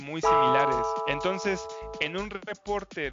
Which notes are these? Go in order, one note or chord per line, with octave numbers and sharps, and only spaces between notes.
A4 E5 G#5 B5 D6 E6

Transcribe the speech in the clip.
muy similares. Entonces, en un reporte